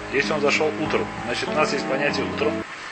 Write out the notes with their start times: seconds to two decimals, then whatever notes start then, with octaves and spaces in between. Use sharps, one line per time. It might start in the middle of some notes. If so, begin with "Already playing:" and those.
Already playing: G#1 G#3
0.24 G#2
0.55 G#2
0.85 A1
1.17 A1
1.47 F#3 A3
1.79 D#3
1.94 G#3
2.09 F#2
2.33 G#3
2.41 A3 E4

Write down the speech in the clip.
Если он зашел утром, значит у нас есть понятие утром.